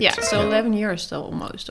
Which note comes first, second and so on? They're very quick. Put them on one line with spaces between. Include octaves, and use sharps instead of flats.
A#4 E5 C5 D#5 C#4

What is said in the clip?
Yeah, so yeah. 11 years still almost.